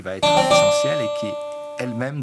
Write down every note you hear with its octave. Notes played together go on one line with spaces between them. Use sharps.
D4
C4
D4